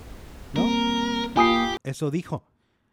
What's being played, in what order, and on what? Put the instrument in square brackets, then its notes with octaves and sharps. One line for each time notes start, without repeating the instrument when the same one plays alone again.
[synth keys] G3 A#3 C4 [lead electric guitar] A#4
[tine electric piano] A#3 D#6 C7 [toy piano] F4 G#5 [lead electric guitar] G4 [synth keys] F5